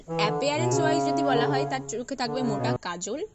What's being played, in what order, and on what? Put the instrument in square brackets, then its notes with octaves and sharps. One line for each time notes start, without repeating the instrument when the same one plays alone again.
[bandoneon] E3
D3
B2
C#3
D3
C#3
C#3
D3
C#3
B2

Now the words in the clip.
অ্যাপিয়ারেন্স ওয়াইজ যদি বলা হয় তার চোখে থাকবে মোটা কাজল।